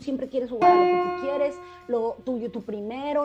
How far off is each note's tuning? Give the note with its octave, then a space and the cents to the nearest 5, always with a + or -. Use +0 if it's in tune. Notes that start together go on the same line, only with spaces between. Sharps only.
F4 +40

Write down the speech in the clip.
siempre quieres jugar a lo que tú quieres, lo tuyo tú primero,